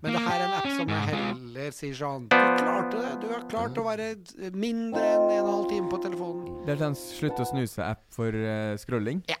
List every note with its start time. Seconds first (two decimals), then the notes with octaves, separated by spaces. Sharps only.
0.08 A#3
0.30 G4
0.65 C#4
0.88 G#2
1.12 G#3 F4
2.31 F3 B3 C5 D5
4.92 C4 D#4 F4
7.28 B4 F#5 A5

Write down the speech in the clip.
Men det her er en app som heller sier sånn Du klarte det! Du har klart å være mindre enn en og en halv time på telefonen. Det er sånn slutt å snuse-app for uh, scrolling.